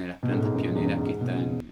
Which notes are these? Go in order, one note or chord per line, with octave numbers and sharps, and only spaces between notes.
B2
G#2
A2
G#2
F#2
G#2
F#2
E2
F#2
G#2
G#2
B2
C#3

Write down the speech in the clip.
de las plantas pioneras que está en,